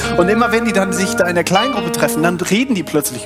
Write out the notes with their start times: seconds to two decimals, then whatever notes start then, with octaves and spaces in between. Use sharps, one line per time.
0.04 A#3
1.56 D5
1.77 A#3